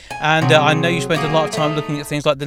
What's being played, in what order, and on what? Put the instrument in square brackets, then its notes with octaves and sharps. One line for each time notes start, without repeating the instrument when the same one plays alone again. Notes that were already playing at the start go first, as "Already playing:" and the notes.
[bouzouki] G#5
C3 F#3 G#4
F#3 A#3 G#4
A3 D#4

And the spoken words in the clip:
And uh, I know you spent a lot of time looking at things like the